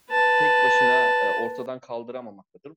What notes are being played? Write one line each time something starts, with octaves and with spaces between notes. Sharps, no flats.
B4 A5